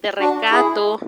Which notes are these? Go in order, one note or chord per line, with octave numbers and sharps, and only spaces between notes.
D4 F#4
E4 G#4